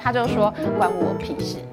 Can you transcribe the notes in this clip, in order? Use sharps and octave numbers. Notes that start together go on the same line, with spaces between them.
D#2 D#3 G#3 B3
D#4
A2 E3 G3 A#3 E4
G#4
A4
G#4
A2 E3 G3 A#3 A4
D#3 F#3 A3